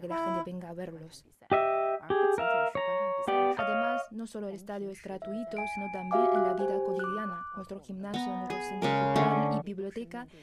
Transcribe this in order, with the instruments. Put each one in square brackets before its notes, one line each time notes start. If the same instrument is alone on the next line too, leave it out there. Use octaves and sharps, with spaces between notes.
[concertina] E4
[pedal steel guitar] G4 D#5 E5
G4 G#4
A#4 E5 F5
C#5 A#5
B3 G4 D5
C#5 D#5 F5
[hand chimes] E5
G#5 D7
F#4 G4 E5 F5 G#5 D6
F#6
G4 C5 G#5
D6 F#6
[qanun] B3 A#5
G#4
C#3 G#3 A#4
D3 A3 C#4